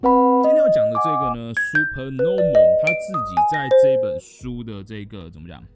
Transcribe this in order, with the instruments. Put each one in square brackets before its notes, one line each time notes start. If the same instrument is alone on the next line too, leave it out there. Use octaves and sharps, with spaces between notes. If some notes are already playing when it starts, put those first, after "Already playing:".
[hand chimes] C4 B4 F#5 B5
D#5
D#5 F#5 G#5 D6
[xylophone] G#6
G6
B4
D5
D#5
D7
D#6
G#5
A#6
C5